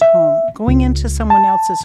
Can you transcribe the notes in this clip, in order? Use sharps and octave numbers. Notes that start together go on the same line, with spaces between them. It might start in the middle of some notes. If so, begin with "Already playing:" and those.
E5
C#2
A5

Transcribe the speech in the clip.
home. Going into someone else's